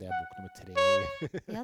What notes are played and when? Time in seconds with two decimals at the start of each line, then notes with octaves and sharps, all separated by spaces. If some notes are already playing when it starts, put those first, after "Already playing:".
0.11 F#5
0.77 C#5